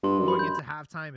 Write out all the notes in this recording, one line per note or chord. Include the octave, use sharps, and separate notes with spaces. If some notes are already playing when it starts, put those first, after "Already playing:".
G2 C6
F#2
B5
G6